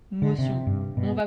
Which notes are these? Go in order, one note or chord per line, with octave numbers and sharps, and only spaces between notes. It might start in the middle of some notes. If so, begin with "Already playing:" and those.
D3
C3
G2
B2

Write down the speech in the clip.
motion. On va